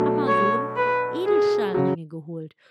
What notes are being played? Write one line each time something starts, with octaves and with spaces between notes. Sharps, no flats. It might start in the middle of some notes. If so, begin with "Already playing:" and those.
Already playing: B2 F#3 A3 D4
C#5
B4
G#4
C#3 F#3